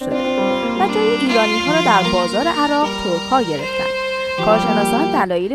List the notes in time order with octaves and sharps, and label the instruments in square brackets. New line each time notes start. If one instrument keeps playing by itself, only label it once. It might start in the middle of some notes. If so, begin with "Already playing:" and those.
Already playing: [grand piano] C4 D4
[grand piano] D4 [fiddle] F4
[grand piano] C4
G3
G3
A#3
G3
[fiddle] D4
F4
[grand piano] F3
G3
[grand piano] A#3 [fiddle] A#4
[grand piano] G3 [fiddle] A#4
[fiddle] C5
[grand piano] F3 [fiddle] G4
[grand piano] G3
A#3